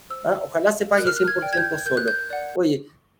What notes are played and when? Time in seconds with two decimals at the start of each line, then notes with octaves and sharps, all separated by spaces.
0.10 C5 E6
0.54 F5
0.98 A#4 F#6
1.07 F6
1.16 F#6
1.28 G#6
1.42 D5 G5
1.53 G#6
1.57 G6
1.86 A#4 G6
1.97 F#6
2.08 G6
2.30 D5 F#5